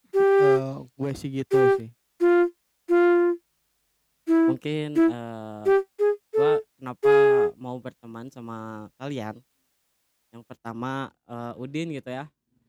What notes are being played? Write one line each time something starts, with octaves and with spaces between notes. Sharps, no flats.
G4
G4
F4
F4
E4
E4
G4
G#4
A4
G#4